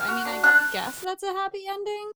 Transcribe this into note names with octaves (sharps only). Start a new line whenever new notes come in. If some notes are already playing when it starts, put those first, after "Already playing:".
Already playing: F6
F#4
D4
D4 F#6